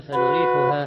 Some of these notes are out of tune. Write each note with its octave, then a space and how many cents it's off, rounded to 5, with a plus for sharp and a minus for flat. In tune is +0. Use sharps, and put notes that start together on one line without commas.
F#4 -20 B4 +10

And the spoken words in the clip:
فنريحها